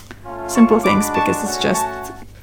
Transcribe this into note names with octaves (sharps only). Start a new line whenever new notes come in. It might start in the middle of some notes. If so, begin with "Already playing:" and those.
A3 C#4 F4
A5 C#6
G#3 D4 F#4 B5 D6
A5 C#6
A3 C#4 F#4
A5 C#6